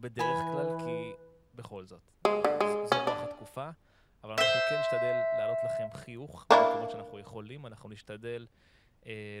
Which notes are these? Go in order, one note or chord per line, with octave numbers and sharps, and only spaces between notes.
E3 B4 G#5 B5
G#3
D3
G#3
C#4
D4
C5 E5
A#3 D4 E4